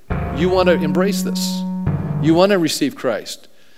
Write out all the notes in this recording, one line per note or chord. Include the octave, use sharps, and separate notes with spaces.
G1 D2 C#3 F3
F#3
F#2 D3 E3 G3